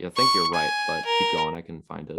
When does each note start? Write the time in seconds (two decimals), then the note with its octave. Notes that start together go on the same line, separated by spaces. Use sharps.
0.17 C#6
0.54 G#5
1.06 A#4